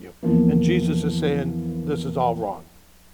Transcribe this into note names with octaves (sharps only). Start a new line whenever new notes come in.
E2 F3 A#3